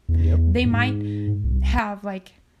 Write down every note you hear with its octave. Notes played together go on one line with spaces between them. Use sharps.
E2
G#2
C2